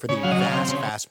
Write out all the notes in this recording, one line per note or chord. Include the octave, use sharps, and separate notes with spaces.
C#3 C#5
F#3 F5
D#5
C#3 F5
C4
C#3